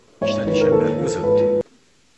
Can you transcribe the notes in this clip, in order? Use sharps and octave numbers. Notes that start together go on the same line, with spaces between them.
G#2 C#5
D#3 B4
A#4
A#2 A4
F3
G#2 B4